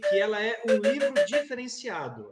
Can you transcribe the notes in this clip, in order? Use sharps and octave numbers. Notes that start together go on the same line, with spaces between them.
D5
C5
C#5
C#5
D5
D5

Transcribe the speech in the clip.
que ela é um livro diferenciado.